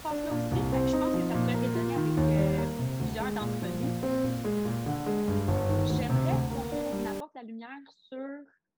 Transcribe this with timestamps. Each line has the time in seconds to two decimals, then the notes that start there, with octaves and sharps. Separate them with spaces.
0.10 D4
0.31 A#2
0.51 C2
0.72 C4
0.93 D#4
1.14 F3
1.34 A#2
1.54 A#3
1.75 F4
1.96 D#3
2.17 D#2
2.37 G3
2.58 A#3
2.79 C3
3.00 D2
3.20 G#3
3.41 A#2
3.62 F3
3.82 A#2
4.03 C4
4.24 A#2
4.45 G#3
4.65 A#2
4.86 D3
5.06 G#3
5.28 G2
5.48 G1
5.69 D#3
5.90 D2
6.10 C3
6.31 D2
6.51 A#3
6.72 D4
6.92 G3